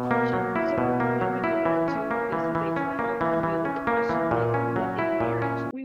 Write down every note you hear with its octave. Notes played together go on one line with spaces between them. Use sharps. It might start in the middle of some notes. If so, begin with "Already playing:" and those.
Already playing: B2
A#3
F#3
E4
B2
A#3
F#3
E4
E3
C#4
A#3
E3
E3
C#4
A#3
E3
E3
C#4
A#3
E3
A#2
C#4
F#3
E4
A#2
C#4